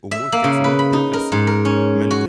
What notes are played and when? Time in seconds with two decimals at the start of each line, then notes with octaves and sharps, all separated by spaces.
0.11 E5
0.32 A#3
0.44 C#3
0.64 B4
0.79 B5
0.93 D#4
1.13 A#4
1.32 G#2
1.47 A#4
1.65 C#4
2.11 F#4